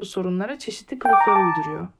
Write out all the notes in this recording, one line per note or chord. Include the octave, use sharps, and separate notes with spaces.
G5
D6
A#5
D6
A5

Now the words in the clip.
bu sorunlara çeşitli kılıflar uyduruyor.